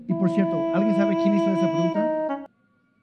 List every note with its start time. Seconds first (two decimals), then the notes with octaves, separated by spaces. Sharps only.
0.10 E4
1.94 D#4
2.29 C#4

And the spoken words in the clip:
Y por cierto, ¿alguien sabe quién hizo esa pregunta?